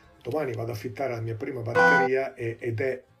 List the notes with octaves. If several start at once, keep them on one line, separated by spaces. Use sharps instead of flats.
F2 B4 G5